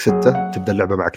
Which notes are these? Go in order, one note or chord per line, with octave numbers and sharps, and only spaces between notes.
F#3 G#4
F#5